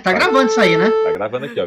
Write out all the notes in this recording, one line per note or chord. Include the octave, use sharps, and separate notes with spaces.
A4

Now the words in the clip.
Tá gravando isso aí, né? Tá gravando aqui, ó.